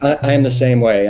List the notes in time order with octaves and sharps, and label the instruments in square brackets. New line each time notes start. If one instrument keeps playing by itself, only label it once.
[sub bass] B2